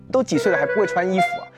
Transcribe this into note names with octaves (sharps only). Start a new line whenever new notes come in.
A#4
B4
C#5
B4
B4
F5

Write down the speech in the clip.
都几岁了还不会穿衣服啊？